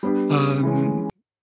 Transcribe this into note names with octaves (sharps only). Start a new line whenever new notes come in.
G3 B3 D4 G4
E3 G#3 C#4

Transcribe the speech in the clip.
ähm,